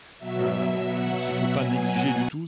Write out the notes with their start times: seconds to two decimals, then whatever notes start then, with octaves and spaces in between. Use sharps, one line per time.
0.19 B2 F#3 E5
0.52 E5
0.87 F#5
1.53 B2 F#3 G#5
1.87 F#5